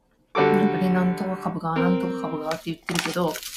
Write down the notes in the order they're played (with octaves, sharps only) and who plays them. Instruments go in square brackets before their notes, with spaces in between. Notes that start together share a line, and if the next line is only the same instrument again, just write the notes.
[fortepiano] D3 G3 F#4 A4 D6
C4 A#4